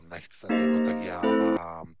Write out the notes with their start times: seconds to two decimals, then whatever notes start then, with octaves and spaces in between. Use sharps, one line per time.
0.49 A#3 D#4 G4 C5 D#5
1.23 A3 C4 E4 A4 C5